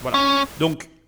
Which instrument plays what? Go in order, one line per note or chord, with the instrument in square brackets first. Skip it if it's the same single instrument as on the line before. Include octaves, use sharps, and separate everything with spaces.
[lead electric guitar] C#4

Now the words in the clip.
voilà. Donc